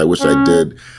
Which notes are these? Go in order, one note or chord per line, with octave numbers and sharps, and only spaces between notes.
C#4